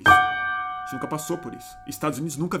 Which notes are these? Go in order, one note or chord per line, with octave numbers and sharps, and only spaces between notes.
F#5 D6 G6